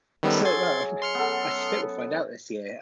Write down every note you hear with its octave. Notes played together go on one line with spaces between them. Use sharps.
F#2 D#3 G3 B3 A4
G#4 C6 G#6 A6
C6 F6 C#7
B3 A4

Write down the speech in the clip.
so, uh, I suspect we'll find out this year.